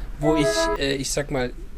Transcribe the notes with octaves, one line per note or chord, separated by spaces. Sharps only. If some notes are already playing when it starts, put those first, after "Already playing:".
E4 E5
G#4
E5
E4